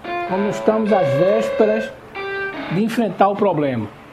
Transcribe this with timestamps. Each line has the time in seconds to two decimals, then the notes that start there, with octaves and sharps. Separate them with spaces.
0.06 F4
0.28 A2
0.87 C5 C#5
2.16 G4
2.54 C#4 D#4